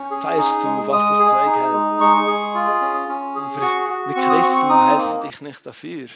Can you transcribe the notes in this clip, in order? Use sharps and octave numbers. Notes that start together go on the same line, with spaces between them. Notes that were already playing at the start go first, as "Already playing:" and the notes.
Already playing: C#4
G#4
D#4
G#3
G#3 D#6
G#4
D#4
G#3
G#3 C#6
G#4
F4
C#4
C#4
G#4
F#4 C#6
F#4
C4 C#6
D#6
C4 C#6
C#6
D#4 D#6
A#3